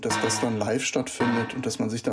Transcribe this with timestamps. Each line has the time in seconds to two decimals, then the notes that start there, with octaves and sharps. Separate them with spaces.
0.10 G#2
1.20 G#2